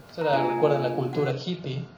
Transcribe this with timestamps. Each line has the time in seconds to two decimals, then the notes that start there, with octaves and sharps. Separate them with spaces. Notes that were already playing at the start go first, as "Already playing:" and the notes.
0.21 A#5
0.33 A#3 D4 F4 G#4 G#5
1.13 F#4 F#5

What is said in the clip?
Eso era, recuerden, la cultura hippie.